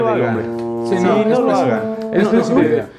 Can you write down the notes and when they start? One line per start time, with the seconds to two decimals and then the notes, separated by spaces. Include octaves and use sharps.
0.20 A#2
1.09 A3
1.38 C4
1.69 A3
1.98 A3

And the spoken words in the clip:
lo del hagan. hombre. Sí, Sí, no, no, es lo hagan. Es, No, es- no, no.